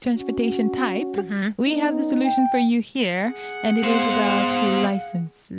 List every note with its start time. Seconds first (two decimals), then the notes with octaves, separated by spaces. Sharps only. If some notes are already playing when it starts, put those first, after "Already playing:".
0.16 C#4 F#4
1.67 B3 C#4 D#4
2.25 G5
3.28 G#4 F#5
3.83 G#3 B3 C5 F5